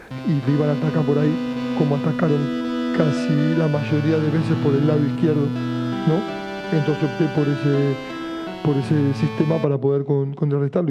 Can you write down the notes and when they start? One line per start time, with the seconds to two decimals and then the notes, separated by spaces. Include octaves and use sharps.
0.11 C3
0.47 B3
0.83 B3
1.19 C3
1.57 B3
1.92 B3
2.28 E4
2.64 B3
3.01 D4
3.38 D4
3.74 A2
4.11 E3
4.46 B2
4.82 B2
5.20 B2
5.56 E4
5.92 G3
6.28 D4
6.64 G3
7.00 D4
7.37 E4
7.74 C4
8.09 E4
8.47 F#3
8.82 A2
9.19 A3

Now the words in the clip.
y le iban a atacar por ahí, como atacaron casi la mayoría de veces por el lado izquierdo, ¿no? Entonces opté por ese, por ese sistema para poder con- contrarrestarlo.